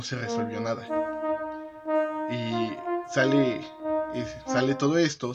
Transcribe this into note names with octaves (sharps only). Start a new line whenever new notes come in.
A#3
D#4
D#4
D#4
F4
F4
D#4
D#4
C4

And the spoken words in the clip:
se resolvió nada. Y sale, sale todo esto,